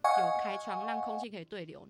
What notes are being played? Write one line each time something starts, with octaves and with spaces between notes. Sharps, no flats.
D#5 F5 F#5 G#5 C#6